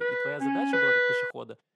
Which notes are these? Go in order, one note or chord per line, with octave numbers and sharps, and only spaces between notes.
B4
C#4
B4